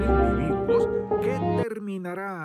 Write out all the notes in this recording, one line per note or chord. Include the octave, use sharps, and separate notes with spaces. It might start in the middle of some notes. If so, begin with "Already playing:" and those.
Already playing: C2 A#2 G3
G4
F4
G4
A#4
G#4
G#2 F3 G#3 D#4 G#4
F4